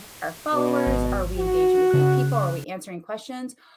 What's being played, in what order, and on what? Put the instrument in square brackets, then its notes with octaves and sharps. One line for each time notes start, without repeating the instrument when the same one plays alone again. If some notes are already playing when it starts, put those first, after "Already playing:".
[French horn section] B2
[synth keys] G#1
[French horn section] F#4
[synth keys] C#3 F#6